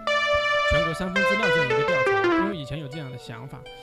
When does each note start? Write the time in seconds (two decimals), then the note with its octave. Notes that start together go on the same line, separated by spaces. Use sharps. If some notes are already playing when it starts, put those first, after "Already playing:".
0.07 D5
1.16 C5
1.43 B4
1.70 A4
1.88 C5
2.06 G4
2.24 F4
2.32 E4